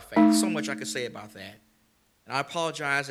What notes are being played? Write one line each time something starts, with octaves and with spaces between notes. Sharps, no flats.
A3 D#4